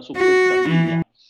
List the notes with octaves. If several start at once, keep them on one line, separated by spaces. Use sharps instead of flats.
F#4
E3